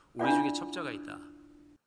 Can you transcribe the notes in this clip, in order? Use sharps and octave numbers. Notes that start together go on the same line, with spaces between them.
D4 E4 F4 D5 E5 F#5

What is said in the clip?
우리 중에 첩자가 있다.